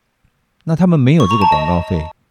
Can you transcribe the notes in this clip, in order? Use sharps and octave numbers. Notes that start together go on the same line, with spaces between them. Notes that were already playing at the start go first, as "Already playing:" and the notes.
C#6
A#5
A5
D#5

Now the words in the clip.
那他们没有这个广告费，